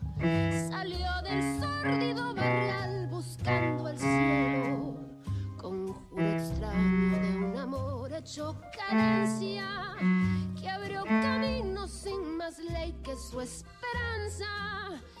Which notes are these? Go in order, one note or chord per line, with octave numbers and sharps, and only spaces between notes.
E3
C#3
C#3
B2
B2
C#3
E3
F#3
A3
F#3
A3